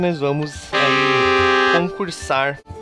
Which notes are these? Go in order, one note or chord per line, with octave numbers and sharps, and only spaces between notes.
G3 C4 G4 G#4